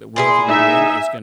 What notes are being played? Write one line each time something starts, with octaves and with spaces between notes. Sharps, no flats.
A#2 E4 G#4 G#5 C6
D#4 E5